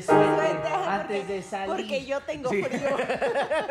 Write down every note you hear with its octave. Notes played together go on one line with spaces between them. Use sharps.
D#3 D#4 G4 G#4 A#4 D#5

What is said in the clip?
suéter. Suéter, antes porque- de salir. porque yo tengo Sí. frío.